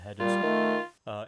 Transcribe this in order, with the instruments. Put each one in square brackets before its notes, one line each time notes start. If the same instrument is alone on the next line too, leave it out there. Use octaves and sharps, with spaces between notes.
[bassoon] A#2 [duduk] G3 [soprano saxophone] F4
[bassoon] D#3 [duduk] A3